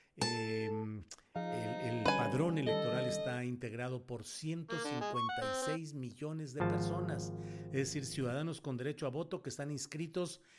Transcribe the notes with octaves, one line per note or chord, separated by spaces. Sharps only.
A4 A5
F3 D#4 G#4 F5
D3 G3 C#4 B4 G#5
D#3 G3 A4 D#5
A#3
D3
G#3
C#6
F#5
C4
C4
G#1 F3 A5